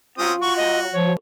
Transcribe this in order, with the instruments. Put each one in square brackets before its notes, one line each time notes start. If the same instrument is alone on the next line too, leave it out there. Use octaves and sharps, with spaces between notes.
[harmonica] C4 C#4 D#6 [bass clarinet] F4
[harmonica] F#4 [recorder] C#6
[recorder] D#5
[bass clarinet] F3 [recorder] C#5